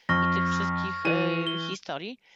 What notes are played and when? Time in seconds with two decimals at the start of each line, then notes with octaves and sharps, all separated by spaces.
0.09 F2 C#6 F6 A#6
1.05 E3 D#7
1.47 G7